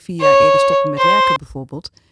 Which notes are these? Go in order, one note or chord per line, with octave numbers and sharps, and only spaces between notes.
C#5
C5